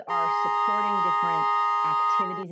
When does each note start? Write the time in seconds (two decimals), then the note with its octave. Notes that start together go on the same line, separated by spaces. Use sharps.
0.09 G#4 A#5 C6